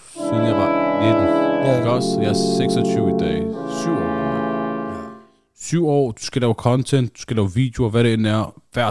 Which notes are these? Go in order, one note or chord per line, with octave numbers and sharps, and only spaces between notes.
C#3 E3 G#3 D4 E4
C#3 F#3 A3 F4 G4
C#3 E3 A3 F4 G4